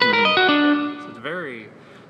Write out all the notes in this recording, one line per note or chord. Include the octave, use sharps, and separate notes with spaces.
B4
A#4
D#5
F#4
D4